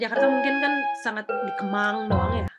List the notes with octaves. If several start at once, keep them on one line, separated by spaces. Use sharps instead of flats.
E4 C#5 G#5
B4 G5
E2 G2 F#3 C5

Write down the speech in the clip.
di Jakarta mungkin kan sangat di Kemang doang ya